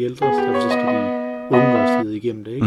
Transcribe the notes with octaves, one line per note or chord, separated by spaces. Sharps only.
B3 G#4
G4
C#5
D#5
D#5
B3 D#5
E5